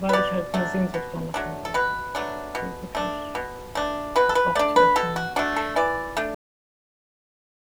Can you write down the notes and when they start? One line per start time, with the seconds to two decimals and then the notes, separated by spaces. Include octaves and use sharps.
0.09 B4
0.13 B2 D5
0.54 F#3 A3 D4
0.94 B2
1.34 F#3 A3 D4
1.65 A4
1.74 B2 B4
2.15 F#3 A3 D4
2.55 B2
2.95 A3 D4
3.35 B2
3.75 A3 D4
4.16 B2 B4
4.29 A4
4.35 B4
4.55 A3 D4 D5
4.76 B4
4.96 B2 A4
5.16 F#4
5.36 A3 D4 F#4
5.56 A4
5.76 E3 D5
6.17 A3 D4